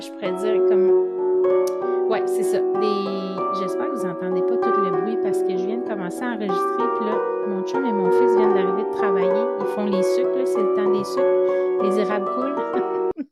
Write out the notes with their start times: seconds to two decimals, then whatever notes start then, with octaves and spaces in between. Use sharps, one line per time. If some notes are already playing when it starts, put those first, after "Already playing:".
Already playing: C#4 E4
0.25 F#3 E5
0.56 A#3
0.88 F#3
1.18 D4
1.44 C#5
1.50 F#3 D5
1.81 B3 G4
2.12 G3 F#4
2.43 E4
2.74 G3 G4
3.06 C#4 E5
3.38 F#3 D5
3.68 E4
4.00 F#3
4.31 C#4
4.62 G3 G4
4.93 E4 F#4
5.25 G3
5.55 B3
5.87 E4
6.17 C#4
6.49 F#3 G4
6.80 A#3 A#4
7.12 F#3 B4
7.43 E4
7.74 F#3 A#4
8.05 B3 A#4
8.36 D4 G4
8.44 F#4
8.50 G4
8.68 A#3
8.98 A#3 G4
9.22 C#5
9.29 D4 B4
9.61 F#3 B4
9.92 E4 C#5
10.23 F#3 E5
10.55 C#4 D5
10.85 F#3 B4
11.17 D4 C#5
11.48 F#3 C#5
11.79 B3 D5
12.10 G3 D5
12.26 E5
12.41 E4 E5
12.57 A#4
12.73 G3 F#4